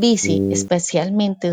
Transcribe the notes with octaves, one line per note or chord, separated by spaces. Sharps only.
G2